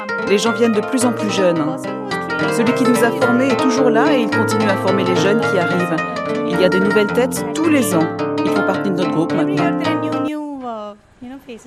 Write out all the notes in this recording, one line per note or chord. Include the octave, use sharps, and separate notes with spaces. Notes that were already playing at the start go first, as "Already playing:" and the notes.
Already playing: C5
A#4
A3 C4
C5
A#2 F5
D#5
A3 C4
F4
A#2 D#4
D#4
G3 C4
D#4
C3
G3 C4
F2 G4
A#4
D#3 G3 A#3
C5
C3 C5
A4
G3 C4
A#2 F4
A3 C4
D#4
D3
A3 C4
A2 A#4
A4
A3 C4
G4
C3 A4
A4
D#3 A#3
F5
A#2 F5
F5
F3 C4
D#5
F2 D#5
D5
D3 A3
D5
F2 A#4
A#4
C3 D#3
A#4
F2
D3 G3
D5
A2 C5
D5
F3 A3 C4
G4
D3 D#4
D#4
A3 C4
F4
D3
A3 C4
D3
F3 C4
A#2 D#4
C4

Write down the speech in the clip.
Les gens viennent de plus en plus jeunes. Celui qui nous a formés est toujours là et il continue à uh, former les jeunes qui arrivent. Uh, il y a des nouvelles têtes tous les ans. Ils font partie de notre groupe maintenant. Uh,